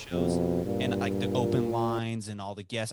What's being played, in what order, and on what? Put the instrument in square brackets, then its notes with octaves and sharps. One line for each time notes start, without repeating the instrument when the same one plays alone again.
[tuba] F2 [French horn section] B2
[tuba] G2 [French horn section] A#2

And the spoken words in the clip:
shows and like the open lines and all the guests.